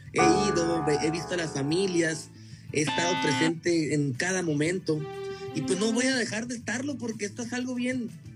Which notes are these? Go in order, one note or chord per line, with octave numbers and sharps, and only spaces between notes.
D2 G#4 F#5 D6
C4 A5
G4
C4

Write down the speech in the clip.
he ido, he visto a las familias, he estado presente en cada momento y pues no voy a dejar de estarlo porque esto es algo bien